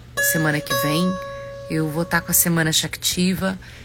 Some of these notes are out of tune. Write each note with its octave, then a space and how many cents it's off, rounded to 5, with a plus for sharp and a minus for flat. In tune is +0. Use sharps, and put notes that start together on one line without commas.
C#5 +30
C#5 +5